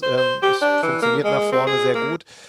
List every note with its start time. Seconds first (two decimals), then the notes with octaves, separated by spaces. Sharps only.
0.03 C5
0.17 C5
0.42 G4
0.62 D4
0.83 E3
1.02 A#3
1.24 G#3
1.52 C4
1.67 G#4
1.95 A#3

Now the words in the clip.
Ähm, es funktioniert nach vorne sehr gut.